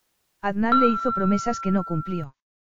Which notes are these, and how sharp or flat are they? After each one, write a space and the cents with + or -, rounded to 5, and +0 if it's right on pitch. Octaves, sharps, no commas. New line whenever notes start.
E6 +45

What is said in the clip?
Adnan le hizo promesas que no cumplió.